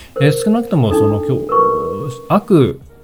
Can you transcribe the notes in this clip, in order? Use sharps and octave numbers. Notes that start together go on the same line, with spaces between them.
A#4 C5
D4 D#4 A4
A#4 B4 C#6